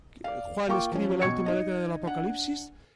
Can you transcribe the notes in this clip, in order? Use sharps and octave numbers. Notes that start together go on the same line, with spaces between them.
D5 F5
A#3 F4 G5 C#6 D6
F3 C#4
B1 B2 C#6 G#6 C#7
D#4 D#5
D4 F#5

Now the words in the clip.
Juan escribe la última letra del Apocalipsis